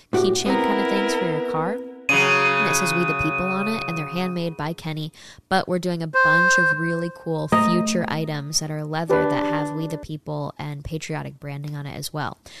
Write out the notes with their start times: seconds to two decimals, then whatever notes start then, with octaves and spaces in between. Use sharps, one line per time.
0.13 A2 F#4 G4
0.46 B3 C4 E4 A#4 A#5
2.09 C#3 F#3 D#7
6.14 C5
7.52 A3 D#5 A#5
9.10 D4 G4 B4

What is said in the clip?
keychain kind of things for your car and it says We the People on it, and they're handmade by Kenny. But we're doing a bunch of really cool future items that are leather that have We the People and patriotic branding on it as well.